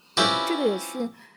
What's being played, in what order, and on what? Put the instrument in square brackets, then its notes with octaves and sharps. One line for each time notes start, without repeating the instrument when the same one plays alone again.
[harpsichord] C4 C#4 E4 F4 G4 B4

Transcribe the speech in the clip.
对，这个也是